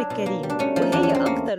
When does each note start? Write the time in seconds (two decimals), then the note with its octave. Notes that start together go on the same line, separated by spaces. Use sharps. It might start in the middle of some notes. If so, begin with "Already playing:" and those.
Already playing: F#3 D4
0.10 B2
0.26 A#3
0.43 G3
0.50 D4
0.59 A3 C#4
0.76 F3
0.82 D#4
0.92 E2 D4
1.03 C#4
1.09 E2
1.15 C4
1.26 A3 A#3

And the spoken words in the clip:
الكريم. وهي أكتر